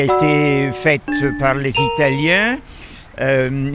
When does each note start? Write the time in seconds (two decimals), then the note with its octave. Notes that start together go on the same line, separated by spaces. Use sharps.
0.08 F#4 D5 F#5 B5 E6
1.08 D4 A6
1.75 A#4 A#5 D#7 F7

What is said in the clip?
a été faite par les Italiens. Euh,